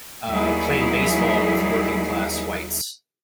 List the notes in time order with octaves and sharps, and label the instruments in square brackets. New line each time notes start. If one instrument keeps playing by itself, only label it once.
[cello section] D#2 F#3 G3 D#4 E4 G#4